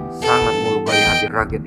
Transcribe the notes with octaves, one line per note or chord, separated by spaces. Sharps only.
A4
D#5 G5